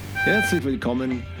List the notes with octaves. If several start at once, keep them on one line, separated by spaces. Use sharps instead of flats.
G5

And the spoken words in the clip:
Herzlich willkommen,